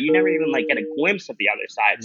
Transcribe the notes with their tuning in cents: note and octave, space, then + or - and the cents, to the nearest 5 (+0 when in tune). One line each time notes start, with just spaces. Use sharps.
D#4 -25 A#4 +30